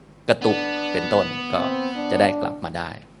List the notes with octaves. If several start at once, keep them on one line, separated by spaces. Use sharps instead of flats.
B3 D4
C4
D4